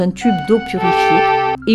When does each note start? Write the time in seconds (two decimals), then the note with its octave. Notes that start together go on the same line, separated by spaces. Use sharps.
0.23 F#5
0.78 G4 A4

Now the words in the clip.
un tube d'eau purifiée et